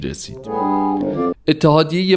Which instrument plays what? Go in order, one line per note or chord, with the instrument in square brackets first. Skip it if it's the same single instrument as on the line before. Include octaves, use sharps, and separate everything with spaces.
[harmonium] C3
[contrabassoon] A2 [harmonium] G3 B3 G#4
[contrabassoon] G2
[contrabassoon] G1 [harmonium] D#3
[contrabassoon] F2 [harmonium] F#3 D5 F5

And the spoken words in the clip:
رسید. اتحادیه